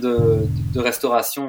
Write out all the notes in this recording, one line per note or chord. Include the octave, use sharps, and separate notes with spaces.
E1 G#2 B2 D3